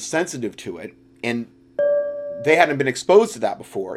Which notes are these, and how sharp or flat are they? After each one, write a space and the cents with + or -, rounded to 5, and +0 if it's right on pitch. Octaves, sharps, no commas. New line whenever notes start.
D5 -25